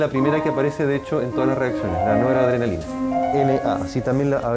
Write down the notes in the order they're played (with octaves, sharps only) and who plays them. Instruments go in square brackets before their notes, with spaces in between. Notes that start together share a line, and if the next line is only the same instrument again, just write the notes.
[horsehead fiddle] D#4 [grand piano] C6
[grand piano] A#5
C5
C5
[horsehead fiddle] D#4
[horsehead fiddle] D#4 [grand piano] C#5
[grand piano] C5
F#5
F5
[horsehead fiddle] C#4 [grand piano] D#5
[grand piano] D#5
D#5
[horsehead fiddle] C4
[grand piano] F5
F#5
F5
C#5
[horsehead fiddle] C#4
[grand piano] C#5